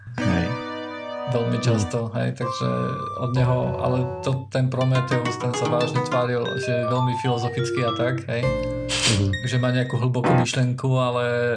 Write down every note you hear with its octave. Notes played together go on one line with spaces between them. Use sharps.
B3 D#4 D5
C5 C6 D6
D#2 B2 F#3 B4 A5
F2 E3
D5
F4
D#4
F#4
B2
G#4
D#3
A5
B3
F4
G4
D#5
D6
A5
F#5
A#4
F4
D6
E4
A1 D4 C5
A#6
F#2 D#3 F3 G3 B4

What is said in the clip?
Hej. Veľmi často, mm. hej, takže od neho, ale to, ten Prometheus, ten sa vážne tváril, že je veľmi filozofický a tak, hej. Mm. Že má nejakú hlbokú myšlenku, ale